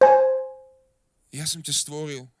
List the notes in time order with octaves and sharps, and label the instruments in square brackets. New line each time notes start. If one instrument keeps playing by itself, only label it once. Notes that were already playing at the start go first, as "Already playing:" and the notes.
[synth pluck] C5 G#5